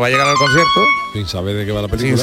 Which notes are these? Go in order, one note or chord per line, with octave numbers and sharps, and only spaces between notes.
D#6
D6
C6
F#6
C#6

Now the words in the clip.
va a llegar al concierto Sin saber de qué va la Sin película.